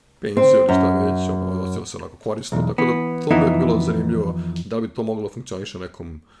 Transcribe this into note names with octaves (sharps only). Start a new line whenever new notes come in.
C4
F#2
B1 E2
E3 B3
F2 E3 B3 D#4 E4